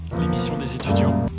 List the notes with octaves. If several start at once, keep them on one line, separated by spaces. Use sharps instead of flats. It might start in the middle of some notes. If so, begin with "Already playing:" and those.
D#2 F3 A#3 B3
F#2 A#2 C#3 G3 A3 A#3